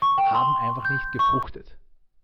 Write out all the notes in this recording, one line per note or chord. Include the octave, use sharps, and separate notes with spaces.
C#6
G5
C6
G6
C#6